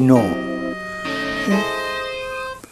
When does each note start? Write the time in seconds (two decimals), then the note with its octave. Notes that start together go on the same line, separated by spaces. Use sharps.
0.16 F#3 C4 E4 G4 D#5
1.05 D#3 A3 C#4
1.51 E4 G#4 A4 C5 D#6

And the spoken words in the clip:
no. Eh?